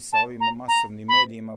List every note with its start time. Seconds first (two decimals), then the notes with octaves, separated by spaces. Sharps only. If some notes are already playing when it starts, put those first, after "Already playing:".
0.12 A5
0.40 A#5
0.68 A#5
1.08 B5